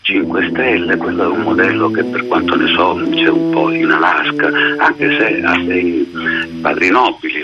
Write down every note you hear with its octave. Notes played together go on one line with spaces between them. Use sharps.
G2
E2
F2
E2
F2
E2
F2
G2
A2
F2
A2
B2
F2
E2
F2
F2
E3
E3
D3
D3
E3
F2
E2
E2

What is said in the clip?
5 Stelle, quello è un modello che per quanto ne so c'è un po' in Alaska, anche se ha dei padri nobili,